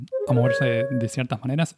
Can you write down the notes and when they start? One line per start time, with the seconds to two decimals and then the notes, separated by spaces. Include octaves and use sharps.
0.12 C5
0.20 G#4
0.27 D5
0.35 A#4
0.42 C#5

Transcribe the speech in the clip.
a moverse de, de ciertas maneras.